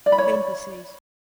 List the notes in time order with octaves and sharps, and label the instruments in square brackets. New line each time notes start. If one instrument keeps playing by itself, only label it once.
[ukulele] D5
B5
C#5